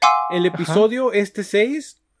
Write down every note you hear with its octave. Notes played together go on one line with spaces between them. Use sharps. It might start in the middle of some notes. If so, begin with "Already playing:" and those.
F5 F#5 G#5 C6 D6 E6